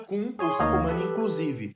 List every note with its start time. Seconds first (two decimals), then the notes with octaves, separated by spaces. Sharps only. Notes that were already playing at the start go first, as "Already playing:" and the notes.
0.39 G#4 C#5 G#5 C6
0.60 D2 A#3 D#4 C#5 D#5 F5
0.89 G4 A4 B4 B5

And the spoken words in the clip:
com o Sacomani inclusive.